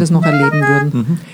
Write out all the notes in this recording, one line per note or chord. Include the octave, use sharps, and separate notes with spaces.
E5
F5
A#4
D#5
G#4